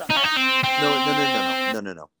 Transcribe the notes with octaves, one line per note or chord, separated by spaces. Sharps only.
D#4
C#4
D#4
C4
C4